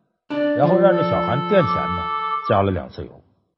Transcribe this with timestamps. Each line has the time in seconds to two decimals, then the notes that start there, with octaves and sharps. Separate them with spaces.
0.30 D4 D5
0.63 F3
0.91 A4
1.58 D6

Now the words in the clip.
然后让这小韩垫钱呢，加了两次油，